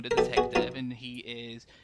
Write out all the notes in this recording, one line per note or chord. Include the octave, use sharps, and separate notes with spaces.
A#4
B2 G4 A4
B2 F#4 G#4
B2 D#4 F4